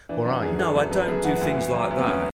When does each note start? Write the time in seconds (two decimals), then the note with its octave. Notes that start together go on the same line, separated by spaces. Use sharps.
0.09 E3 D4
0.26 F#2 F#4
0.42 F#2 G#4
0.58 E3 A4
0.75 F#2 A4
0.91 F#2 B4
1.08 F#2 G#4
1.24 E3 F#4
1.41 D2
1.58 D2
1.74 F#3
1.91 D2
1.99 B3
2.07 C#4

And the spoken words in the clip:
or are you? No, I don't do things like that.